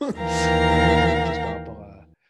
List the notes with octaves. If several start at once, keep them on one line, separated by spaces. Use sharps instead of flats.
D#2 E3 A#4 F5 G5 A#5